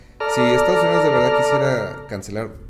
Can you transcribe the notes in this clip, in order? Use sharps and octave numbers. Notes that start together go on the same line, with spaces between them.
A4 D5 A#5 F6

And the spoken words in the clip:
si Estados Unidos de verdad quisiera cancelar,